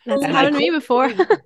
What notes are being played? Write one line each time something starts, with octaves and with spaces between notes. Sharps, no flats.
C#5
C#4
D4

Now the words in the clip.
That's and happened to me before.